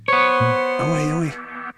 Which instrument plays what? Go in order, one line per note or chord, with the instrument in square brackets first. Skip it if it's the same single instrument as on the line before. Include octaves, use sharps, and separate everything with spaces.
[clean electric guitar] B3 C#5 [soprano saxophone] C5